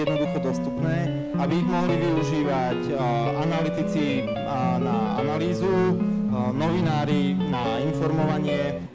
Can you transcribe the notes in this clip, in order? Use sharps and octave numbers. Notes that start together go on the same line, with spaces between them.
C#5
D5
F3 C#5 F5
B3
C#3
D4
F3
B3
C#3 A4 C#5
D4 G#4 B4
F3 F#4
B3 F4 G#4
C#3 F4
D4 A4 C#5
F3 B4 D5
G#3
A4
A2 B4
C#5
D5
A2 C#5 F5
F3
G#4
G#3 A4
B4
A2 A4 C#5
A2
F3
G#3
A2
A2
C#3
F#3
F2 A4
B4
C#4 A4 C#5
C#3
F#3
F2 B4 D5